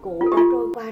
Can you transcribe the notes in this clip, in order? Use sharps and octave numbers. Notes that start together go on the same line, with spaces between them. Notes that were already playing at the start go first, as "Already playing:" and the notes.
F4
A4
G4
F4